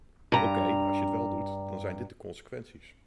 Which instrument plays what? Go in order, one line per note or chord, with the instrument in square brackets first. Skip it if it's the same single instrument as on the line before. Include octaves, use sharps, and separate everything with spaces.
[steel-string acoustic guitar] G2 A#5